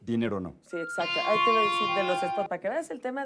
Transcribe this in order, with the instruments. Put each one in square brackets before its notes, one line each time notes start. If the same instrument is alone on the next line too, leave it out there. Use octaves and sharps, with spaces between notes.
[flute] F6
[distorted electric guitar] F4
[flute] C#6
G5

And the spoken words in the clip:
dinero no. sí, exacto, ahí te voy a decir de los spots, para que veas el tema